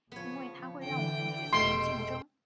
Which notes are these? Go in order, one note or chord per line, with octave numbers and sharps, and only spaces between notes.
C#3 F3 B3 C#5
D3 E3 G5
F1 B2 G#3 A3 C6